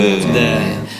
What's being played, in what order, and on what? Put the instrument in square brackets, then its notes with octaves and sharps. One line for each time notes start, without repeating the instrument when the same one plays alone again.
[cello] D#2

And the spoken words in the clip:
네. 거죠. 네.